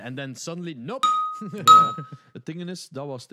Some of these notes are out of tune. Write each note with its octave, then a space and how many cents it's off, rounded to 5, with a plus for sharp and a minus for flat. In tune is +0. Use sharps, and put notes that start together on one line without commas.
D#6 +10
D#6 +40